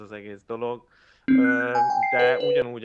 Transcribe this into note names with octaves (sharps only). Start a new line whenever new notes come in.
C4
F#6
G6
G#5
G5
C7
B4
B4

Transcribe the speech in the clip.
az egész dolog, de ugyanúgy,